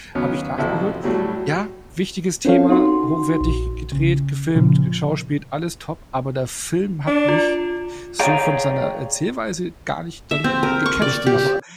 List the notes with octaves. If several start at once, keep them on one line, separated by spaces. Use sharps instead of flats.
D#2 F#3 B3 C#4 F6
A1 C3 F3 E4 F#4 A4
A2 F#3 G3 F#4 A4
C4 C#4 F4 A4 C#5 F5
D#4 F#4 C6
A#1
C#3
A#2 C#3 F3
D4
F4
G#4 C#5 D5 F5 G5 A#5
E5
C4
A#4
C#6
D5
G4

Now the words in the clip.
Habe ich nachgeholt. Ja, wichtiges Thema, hochwertig gedreht, gefilmt, geschauspielt, alles top, aber der Film hat mich so von seiner Erzählweise gar nicht dann gecatcht. Richtig. Aber